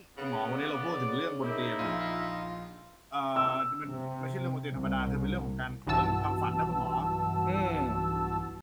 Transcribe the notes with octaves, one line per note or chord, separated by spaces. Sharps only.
C#3 B3
D5
D#4 E4 A#4 D6 G6
A#1 F4 D#7
E6
C3
C2
B1 G2 E3 F#4 A5 E6